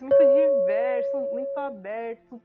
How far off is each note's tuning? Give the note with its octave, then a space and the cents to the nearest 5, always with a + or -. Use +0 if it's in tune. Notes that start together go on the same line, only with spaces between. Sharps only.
C#5 +0